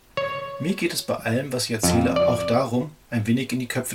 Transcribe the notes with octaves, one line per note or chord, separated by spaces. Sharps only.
C#5
F2
D5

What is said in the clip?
Mir geht es bei allem, was ich erzähle, auch darum, ein wenig in die Köpfe